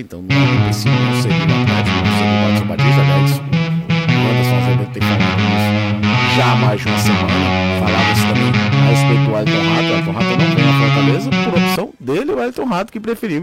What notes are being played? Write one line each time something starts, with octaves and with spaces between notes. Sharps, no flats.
C#3
B2
G#2
C#3
B2
E3
B2
G#2
F#2
G#2
C#3
E3
E3
B2
G#2
F#2
G#2
G#2
B2
G#2
G#2
F#2
F#2
F#2
G#2
G#2
B2
G#2
C#3
E3
F#3
E3
C#3
F#3
F#3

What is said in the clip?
Então não era um empecilho, não seria o Atlético, não seria o Watson Batista. Aliás, o, o Anderson Azevedo tem falado nisso já há mais de uma semana. Falava isso também a respeito do Elton Rato. O Elton Rato não vem à Fortaleza por opção dele, o Elton Rato que preferiu